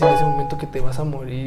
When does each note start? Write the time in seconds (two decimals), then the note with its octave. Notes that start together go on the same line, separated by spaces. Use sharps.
0.02 B4 G#5